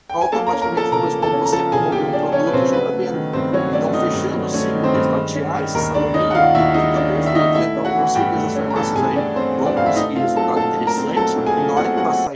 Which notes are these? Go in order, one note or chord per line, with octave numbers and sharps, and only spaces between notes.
G5
G#5
A#3 A4 A5
A#4 A#5
C#4
A#4 A#5
F3
A4 A5
C#3 A#4 A#5
A#3
A4 A5
C#4
A#5
F3 A4 A5
C#3 G#4 G#5
A#3 G4 G5
C#4 D4 D5
F3 C#4 C#5
B4
C#3 C4 C5
F#3 B4
A3
D#3
G2 C4 C5
F#3 C#4 C#5
A3 D4 D5
D#3 D#4 D#5
G2
F#3
A3 C#4 C#5
D#3
C4 C5
G2
G#3
C#4
D#3
D#2 A#4
G#3 D4 D5
C#4 D#4 D#5
F#5
D#3 F4 F5
D#2 E4 E5
G#3 D#4 D#5
C#4 D4 D5
D#3
E5
D#2 D#4 D#5
A3 E4 E5
C#4
F#4 F#5
E3
G2 G4 G5
A3
C#4
A#5
E3 A4 A5
G2 G#4 G#5
A3 D4 D5
C4 C#4 C5
E3
D4 D5
G2 F5
E5
A3 D#4 D#5
C4 F4 F5
F#3 A4 A5
A#2 A4 A5
A3
A#4 A#5
C4
F#3 A4 A5
A#2
G#4 G#5
A3
C4 F#4 F#5
F#3 F#4 F#5